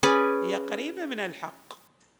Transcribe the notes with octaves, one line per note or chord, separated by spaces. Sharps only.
C#4 G#4 B4 D5